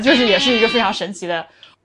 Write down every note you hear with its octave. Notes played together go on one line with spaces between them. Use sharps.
G#3
G#4
E4
C#4
G4